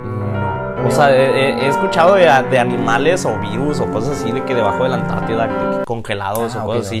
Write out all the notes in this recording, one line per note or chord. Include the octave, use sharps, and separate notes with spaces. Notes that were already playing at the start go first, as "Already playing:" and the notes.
Already playing: B2
C2
A#4
G3
A#2 A4 B4
B3
A4 B4
A#2
G3 A#4
A#2
B3
F#3
C#3
G1
F2 A#4
F#3
A4
C#3
C4 A4
G3
A#4
F2
D3
C4
G3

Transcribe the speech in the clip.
No. O sea, he, he escuchado de, de animales o virus o cosas así de que debajo de la Antártida, de que congelados Ah, o ok, cosas así.